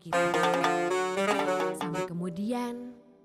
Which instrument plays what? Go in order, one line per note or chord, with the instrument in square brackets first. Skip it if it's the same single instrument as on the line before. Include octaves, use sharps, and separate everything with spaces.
[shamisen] C#3 [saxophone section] F3
[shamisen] D#3 [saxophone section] F3
[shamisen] D3
C#3
[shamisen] D3 [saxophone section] F3
[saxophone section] F#3
G3
G#3
[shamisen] C#3 [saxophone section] G3
[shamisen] D3
[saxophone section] F#3
[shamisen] D#3
D3
[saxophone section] F#3